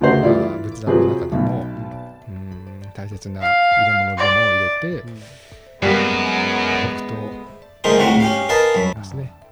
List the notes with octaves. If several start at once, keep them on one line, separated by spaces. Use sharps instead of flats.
D2 C#3 F#4 C5 E5
E3 E4 F4 D5
C3 F3 F#3 G#4 B4
B1 B2
F5
D5
F#2 G3 G#3 A#3 B3
D3 G#3 A3 D#4 A#4 C5
D2 A2 C4 F#4 F#5 A#5
C#4 G4 F5
A#4 B4 D#5 F5 G#5 A5
F#2 B5